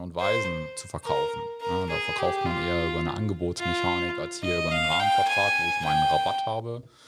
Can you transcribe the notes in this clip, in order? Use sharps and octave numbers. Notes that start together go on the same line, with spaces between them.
C5
A#4
A#4
G#4
G4
F4
F4
D#5
F5
G5
G#5
G5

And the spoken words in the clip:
und Weisen zu verkaufen. Ja, da verkauft man eher über eine Angebotsmechanik als hier über einen Rahmenvertrag, wo ich meinen Rabatt habe.